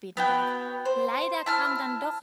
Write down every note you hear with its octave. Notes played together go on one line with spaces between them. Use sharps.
B3 F#4 G5
C5
E4 A5 F6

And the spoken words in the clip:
beten darf. Leider kam dann doch